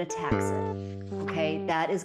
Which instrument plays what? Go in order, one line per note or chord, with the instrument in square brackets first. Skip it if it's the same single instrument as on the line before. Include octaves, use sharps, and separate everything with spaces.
[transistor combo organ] A4
[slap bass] G2
[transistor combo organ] G3